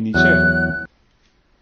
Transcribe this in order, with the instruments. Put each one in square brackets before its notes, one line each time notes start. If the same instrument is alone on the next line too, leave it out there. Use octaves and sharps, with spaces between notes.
[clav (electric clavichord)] E2 F#3 [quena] F#6